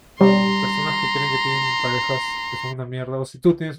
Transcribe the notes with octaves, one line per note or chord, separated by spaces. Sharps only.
G3 A#5 C6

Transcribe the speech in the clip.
Con personas que creen que tienen parejas que son una mierda, o si tú tienes